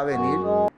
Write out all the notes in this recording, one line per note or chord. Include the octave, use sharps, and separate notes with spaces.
F#2 F#4
G#3 G#4